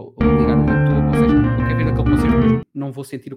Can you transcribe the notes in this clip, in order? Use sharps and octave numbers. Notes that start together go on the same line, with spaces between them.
D2 A#3
D3
D3 C4
D2
C2 A#3
D4
A#2
C4
A#2 C4
C2
E2 D4
A#3
C3 A#3
A3